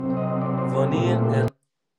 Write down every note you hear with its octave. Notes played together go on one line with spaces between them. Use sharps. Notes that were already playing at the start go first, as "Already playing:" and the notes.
Already playing: C3 F#3 C4
D#5
D5
C5
A4
A#2 A3 C4 G4
F#4
G4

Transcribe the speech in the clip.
Wanneer er